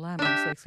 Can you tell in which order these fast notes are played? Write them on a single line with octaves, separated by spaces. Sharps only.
D4 E5 G4